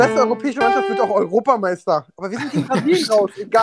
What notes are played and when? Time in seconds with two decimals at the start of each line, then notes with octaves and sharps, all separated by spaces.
0.02 A3 A4
0.61 G4 G5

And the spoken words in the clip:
die beste europäische Mannschaft wird auch Europameister. Aber wir sind in Brasilien raus, egal.